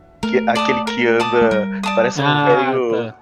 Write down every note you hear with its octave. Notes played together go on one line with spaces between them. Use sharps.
A3 A#4
D5 A5 D#6
A#4
D5 A5 D#6
A3
G3 A#4
D5 A5 D#6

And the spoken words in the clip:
Que, aquele que anda. Parece um Ah, velho tá.